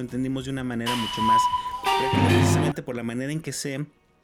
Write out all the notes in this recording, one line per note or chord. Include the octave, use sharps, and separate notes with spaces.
B5
G4 G5 A#5
G2 D3 D#3 B3 C4
F4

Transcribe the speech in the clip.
entendimos de una manera mucho más práctica precisamente por la manera en que se